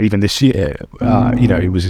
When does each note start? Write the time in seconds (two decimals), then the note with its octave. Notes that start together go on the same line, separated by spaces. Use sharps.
1.02 F#1 A#2 B3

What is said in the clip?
even this year, uh, you know, it was